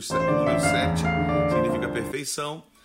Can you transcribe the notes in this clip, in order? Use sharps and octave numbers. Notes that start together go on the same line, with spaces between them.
A1 C5
C5
D3 D5
A1 E5
A1 F5
E2
A3
F5
D3
D5
D3
F3 C5
C2